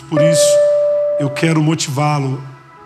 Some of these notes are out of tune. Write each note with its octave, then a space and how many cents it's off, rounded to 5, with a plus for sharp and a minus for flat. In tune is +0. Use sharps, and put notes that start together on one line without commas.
D5 +0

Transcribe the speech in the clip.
Por isso, eu quero motivá-lo